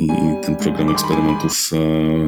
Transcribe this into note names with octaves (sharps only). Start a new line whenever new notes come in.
G3 G#5
G3
G3
G#2
G2
D6
D#3 C6
B5
G#3 G#5
B5